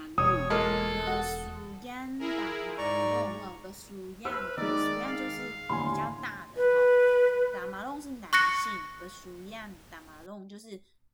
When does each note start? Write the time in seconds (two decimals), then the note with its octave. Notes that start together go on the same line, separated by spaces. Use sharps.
0.18 E1 C#5 D#6
0.50 G#3 A#3 F4 A4
1.07 F#4
2.19 E4 G#4 A#4
2.78 G#2 D5 A#5 C#6
4.25 B4 C5 E6 F6
4.57 D#3 G#3 D#4 D5
5.05 F5
5.69 D#2 A2 D3 G#5 C6
6.56 B4
8.33 C#6 F#6 A#6 C#7